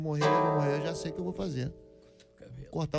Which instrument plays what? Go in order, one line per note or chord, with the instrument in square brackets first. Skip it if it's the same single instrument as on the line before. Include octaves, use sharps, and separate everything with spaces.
[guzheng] F#3 A3 D#4 E4 G4 C5